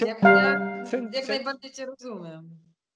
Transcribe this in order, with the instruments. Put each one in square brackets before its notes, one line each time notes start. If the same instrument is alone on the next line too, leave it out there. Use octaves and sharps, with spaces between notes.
[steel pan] G3 F5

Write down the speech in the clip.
ja, ja jak najbardziej cię rozumiem.